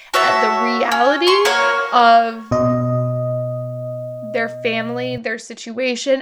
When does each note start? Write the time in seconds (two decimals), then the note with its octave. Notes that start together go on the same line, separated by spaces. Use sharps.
0.14 F#4 C#5 E5 A5
0.91 C#4
1.27 C6 C#6
1.45 A#3 F#4 A#4 C#5
2.51 B2 D#5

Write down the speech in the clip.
at the reality of their family, their situation.